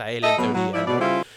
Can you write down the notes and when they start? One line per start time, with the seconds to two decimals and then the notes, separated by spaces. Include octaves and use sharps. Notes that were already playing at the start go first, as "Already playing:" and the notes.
0.23 A4 D#5 E5
0.37 B2 F#3
0.54 F#3
0.73 F3 E4 D5
0.86 B2 D5
0.99 C#3 G3 E4 F4 A4 C5